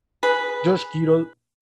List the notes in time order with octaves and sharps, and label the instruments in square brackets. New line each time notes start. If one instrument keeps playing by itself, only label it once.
[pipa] G#4 B4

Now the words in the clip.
Josh Kittle,